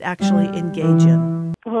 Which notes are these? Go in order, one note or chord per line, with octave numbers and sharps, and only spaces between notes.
G3
E3